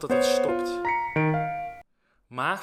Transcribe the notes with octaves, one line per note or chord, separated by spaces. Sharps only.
B3 C5 C#5
F4
A#5 B6 C#7
D#3 D7
F5